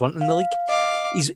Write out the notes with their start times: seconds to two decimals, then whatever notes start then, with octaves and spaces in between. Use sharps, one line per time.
0.21 F5
0.69 D#5 F5 D6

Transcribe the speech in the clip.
weren't in the league. He's